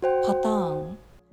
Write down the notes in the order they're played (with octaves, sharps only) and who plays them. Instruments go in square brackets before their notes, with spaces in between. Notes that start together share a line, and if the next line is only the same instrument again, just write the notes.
[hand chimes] F#4 C5 G5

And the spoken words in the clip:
パターン、